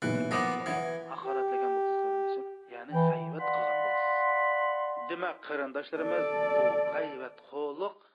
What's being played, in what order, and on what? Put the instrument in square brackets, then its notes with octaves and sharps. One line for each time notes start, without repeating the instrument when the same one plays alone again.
[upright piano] B1 A#2 F#6 [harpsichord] E3
[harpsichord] F3 A#3 B3 [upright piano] D6 D#6 A#6
[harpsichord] E3 [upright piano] B4 F#5 G#6
[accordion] G4
[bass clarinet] E3 [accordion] G5
[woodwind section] D5 F5 F#5 B5 C6
[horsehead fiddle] A4 D5